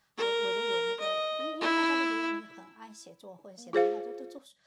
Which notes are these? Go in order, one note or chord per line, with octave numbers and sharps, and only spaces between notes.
A#4
D#5
E4
F4 G#4 C5 F5